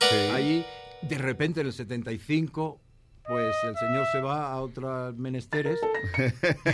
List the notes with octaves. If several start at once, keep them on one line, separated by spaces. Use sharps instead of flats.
A#4 B4 D5 F#5 A#5
D#5
E5
A6
A#4
A4
A#6
C#7